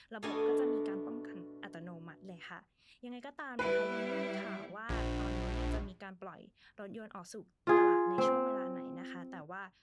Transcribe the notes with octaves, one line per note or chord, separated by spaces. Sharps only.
B2 A3 D4 D#5 G#5
G3 E4 B4
A#1
F4 G#4
C4